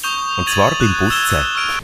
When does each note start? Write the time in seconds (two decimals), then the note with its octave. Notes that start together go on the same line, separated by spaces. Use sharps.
0.03 C#6 D#6 G6 E7 F7 G7
0.47 G#6 A6 D#7 F7 F#7
0.80 D#6 F#6 E7 F#7
1.10 E6 G#6 E7 G7
1.55 C#6 E6 F6 D7 D#7 F7